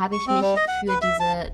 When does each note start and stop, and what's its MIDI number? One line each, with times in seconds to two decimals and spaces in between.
0.13 0.25 85
0.27 0.40 60
0.42 0.54 55
0.56 0.65 75
0.68 0.81 78
0.88 0.99 71
1.02 1.17 76
1.20 1.32 81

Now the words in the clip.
habe ich mich für diese